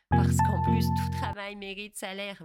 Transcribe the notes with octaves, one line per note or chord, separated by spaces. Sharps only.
F2 C3 F3 A#3 G#5
A5
F2 C3 F3 A#3